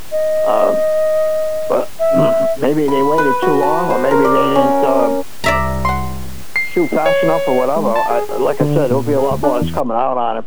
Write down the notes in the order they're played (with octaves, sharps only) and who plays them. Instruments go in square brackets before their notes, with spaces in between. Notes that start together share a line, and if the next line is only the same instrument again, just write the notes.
[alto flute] D#5
E5
[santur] B5
B4
F#4
A5
C5
A#4
D5
C#4
[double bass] C2 [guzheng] D5 E5 A#5
[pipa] F#5 C6
[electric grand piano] C7
C#5
[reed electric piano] G#3
A5
G#4
G#4
D3
A#2
G#4
C#2
D4
E2